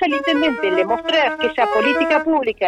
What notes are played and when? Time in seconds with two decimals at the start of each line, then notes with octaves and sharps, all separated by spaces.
0.11 C#5
0.23 C#5
0.35 B4
0.46 A#4
0.58 D#4
0.73 E4
0.88 E4
1.03 E4
1.15 D#4
1.26 D#4
1.38 D#4
1.60 G#4
1.72 C#5
1.83 B4
1.95 E4
2.10 D#4